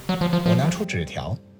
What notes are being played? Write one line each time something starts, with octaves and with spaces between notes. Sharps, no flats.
F#3
F3
F3
F3